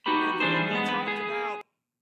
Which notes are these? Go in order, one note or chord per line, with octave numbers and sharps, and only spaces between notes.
D#4 F#4 G4 B4 B5
E3 G3 D4 G#4 C5
G#3 B3
B4
G#4